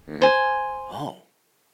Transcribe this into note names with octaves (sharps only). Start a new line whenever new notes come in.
C5 G#5